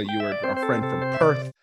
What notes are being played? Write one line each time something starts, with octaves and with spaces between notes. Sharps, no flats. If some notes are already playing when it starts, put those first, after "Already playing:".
G5
E5
D5
C4 C5
C5
A4
C3 A4
C5
E5
C3 D5